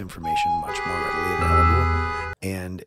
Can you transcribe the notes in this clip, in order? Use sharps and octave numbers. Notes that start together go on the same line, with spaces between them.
G#5
G4 G#4 B4
E2 E6